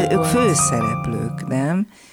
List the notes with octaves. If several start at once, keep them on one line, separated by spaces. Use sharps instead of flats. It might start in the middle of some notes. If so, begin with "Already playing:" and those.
Already playing: F2 F5
G1
D6
F3
D6
D3
F2 D#6
D6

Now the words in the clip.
Ők főszereplők, nem?